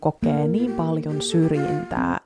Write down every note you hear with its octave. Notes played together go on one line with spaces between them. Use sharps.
A#3 A#4
F4
G4
G4
A4
G4
F4
C4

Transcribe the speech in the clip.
kokee niin paljon syrjintää